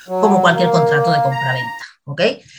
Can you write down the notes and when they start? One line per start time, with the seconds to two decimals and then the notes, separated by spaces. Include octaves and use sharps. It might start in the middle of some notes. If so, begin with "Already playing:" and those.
0.08 F#3
0.54 A#3
1.31 A#5